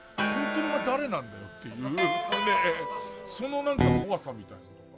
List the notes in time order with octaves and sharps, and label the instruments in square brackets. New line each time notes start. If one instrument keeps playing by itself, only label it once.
[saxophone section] A2 D4 D#4 [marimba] G#3 [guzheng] F#4 B4 G5
[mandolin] F4
B4
[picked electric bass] D#1 B2